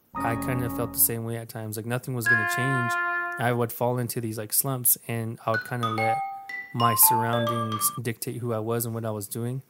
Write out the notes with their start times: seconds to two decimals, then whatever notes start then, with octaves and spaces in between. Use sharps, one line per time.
0.15 F1 C#4 A#5 D#6 A#6
2.26 F4 G#6
5.54 F#6
5.83 D#6
5.98 G5
6.49 B6
6.80 C6
7.03 A5
7.33 D5
7.47 D6
7.72 D6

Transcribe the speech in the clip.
I kind of felt the same way at times. Like nothing was going to change. I would fall into these like slumps, and I would kind of let my surroundings dictate who I was and what I was doing.